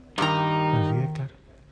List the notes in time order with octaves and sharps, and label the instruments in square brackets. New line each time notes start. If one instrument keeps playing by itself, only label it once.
[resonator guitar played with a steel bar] G2 A#5 [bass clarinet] D#3 [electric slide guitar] D#4 [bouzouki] G4 A#4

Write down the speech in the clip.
así de claro.